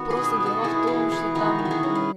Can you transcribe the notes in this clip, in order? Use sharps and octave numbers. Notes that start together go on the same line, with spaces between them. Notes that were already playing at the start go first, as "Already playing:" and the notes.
Already playing: D#3 B3 F#4
G#4 B4
B2
B2
F#4 A4
G#3 E4 G#4
E3 G#4 B4
E3 G#4 B4
D#3 D#4 F#4
D#3
F#4
E4 G#4
C#4
B4